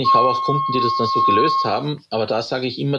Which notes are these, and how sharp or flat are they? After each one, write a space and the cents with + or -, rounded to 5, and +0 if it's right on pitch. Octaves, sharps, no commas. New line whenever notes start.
C#6 -45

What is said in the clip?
Ich habe auch Kunden, die das dann so gelöst haben, aber da sage ich immer